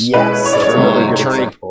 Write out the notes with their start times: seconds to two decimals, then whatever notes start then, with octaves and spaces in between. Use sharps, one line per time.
0.14 B2 G#3 C#4 E4 B4
0.45 C#5
0.53 D5
0.62 C#5
0.76 C2 C3 D#3 G#3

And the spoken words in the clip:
Yes, that's another from good Turning example.